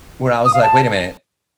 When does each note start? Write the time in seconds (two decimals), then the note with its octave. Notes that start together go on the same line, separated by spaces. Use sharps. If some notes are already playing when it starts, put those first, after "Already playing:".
0.45 D#6
0.54 F5
0.62 A5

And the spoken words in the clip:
where I was like wait a minute.